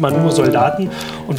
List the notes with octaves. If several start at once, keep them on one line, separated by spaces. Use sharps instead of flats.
D3 E3
D3
D5 D#5 F#5
D#2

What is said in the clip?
man nur Soldaten. Und